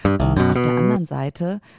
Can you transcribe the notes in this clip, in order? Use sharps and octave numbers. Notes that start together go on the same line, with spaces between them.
G2
C2
F#2 B2
B2